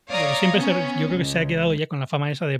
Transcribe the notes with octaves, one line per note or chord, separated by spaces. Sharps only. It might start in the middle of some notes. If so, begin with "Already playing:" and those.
C#5 D5 F5 A#5 D#6
B3 C#4
C#2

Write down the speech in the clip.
Porque siempre se, yo creo que se ha quedado ya con la fama esa de